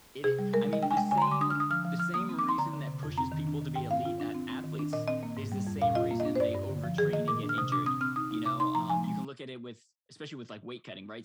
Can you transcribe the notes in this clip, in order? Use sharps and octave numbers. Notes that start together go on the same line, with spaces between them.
C3 G#4
G3
G#3 A#4
G#3
D#5
D4 G5
G#5
G#3 G5
D3 G#5
A#5
C6
D3 D6
D4 D#6
F6
D4 D#6
F3 F6
F3
F3 F6
A#3 D#6
C4
D6
C4
C6
D3 A#5
D3
C3
F2
C4 A#5
D#3
D4
D#3
G#2 G5
C4 F5
F4
D4
C4
C4
D#3
D4
A#2 D#5
C4 D#5
A#3
G#2
G3
F2
A#2 F5
F4 D#5
A#3
D#5
D4
C5
G2 D5
G2
D3
F3
D#3 G#4
A#3 D#5
A#2 D6
D4
F6
C3 D#6
D4 D6
C4 D#6
C4 F6
D#4 D#6
D#4
C3 D6
D#4 C6
F3 A#5
F3 G#5
G#3